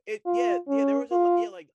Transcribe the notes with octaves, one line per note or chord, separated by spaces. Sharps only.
F4
C#4
F4